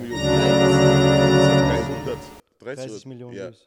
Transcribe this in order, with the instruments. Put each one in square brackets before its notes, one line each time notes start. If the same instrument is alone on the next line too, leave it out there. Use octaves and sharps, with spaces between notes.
[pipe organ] D2 C#3 F#3 D4 A#5 A#6